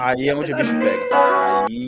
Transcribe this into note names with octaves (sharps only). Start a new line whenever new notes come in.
A#3 D#4
B4 C5
B3 C#4 B4 E5 F#5
F#4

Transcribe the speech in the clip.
aí é onde o bicho pega. fi. Aí.